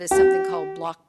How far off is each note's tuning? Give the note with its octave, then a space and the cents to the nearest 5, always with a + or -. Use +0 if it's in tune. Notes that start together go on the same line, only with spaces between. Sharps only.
G4 -35